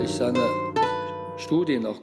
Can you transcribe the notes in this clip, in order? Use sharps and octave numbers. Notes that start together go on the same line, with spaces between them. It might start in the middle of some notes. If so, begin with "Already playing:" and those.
Already playing: G2 D#3 F#3
C5
A4
B4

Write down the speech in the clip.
ich seine Studien auch